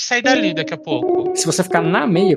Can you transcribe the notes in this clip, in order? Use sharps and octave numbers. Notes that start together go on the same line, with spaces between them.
C#4
D#4
D#4
F#4
F4
F#4
F#4
F#4
G#4
F#4
F#4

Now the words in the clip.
sair dali daqui a pouco. Se você ficar na meia,